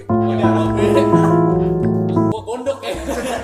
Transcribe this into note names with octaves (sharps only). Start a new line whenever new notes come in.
A2 F4
A2 E4
G#3 F4
E4
E3 E4
F4
F#3
A2
A2 E4